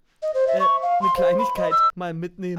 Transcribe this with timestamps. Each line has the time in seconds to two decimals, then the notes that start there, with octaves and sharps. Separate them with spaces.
0.22 D#5
0.34 C5
0.47 E5
0.60 C#6
0.82 F5
1.02 C6
1.17 C5
1.38 B5
1.57 D#5
1.71 E6